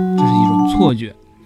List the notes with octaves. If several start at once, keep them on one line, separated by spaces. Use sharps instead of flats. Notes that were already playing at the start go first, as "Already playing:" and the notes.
Already playing: F#3 F#4
D4 A5
D4
F#5
G#3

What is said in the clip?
这是一种错觉。